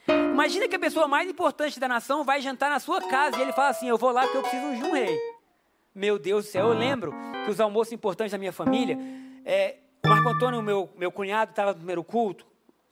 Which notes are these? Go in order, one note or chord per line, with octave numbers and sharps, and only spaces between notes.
D4 F4 D#5
F#4 A#5
E5 F5 B5 D6
G#4 B4 C#6
B4 C#5 F#5
E4 F#4
A#4
A#2 E3 G3 C4 D#4 E4
A#3 C#4
C4 G4 B4 G5
C4
D#3 D6 A6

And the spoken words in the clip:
Imagina que a pessoa mais importante da nação vai jantar na sua casa e ele fala assim: Eu vou lá porque eu preciso ungir um rei. Meu Deus do céu, eu lembro que os almoços importantes da minha família, é, o Marco Antônio, meu, meu cunhado, estava no primeiro culto,